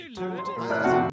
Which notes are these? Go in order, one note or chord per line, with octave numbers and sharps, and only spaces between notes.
F#3
C6
A#2
A2 D5 F6 F#6
F2 C3 F#4 F#5 A5 F#6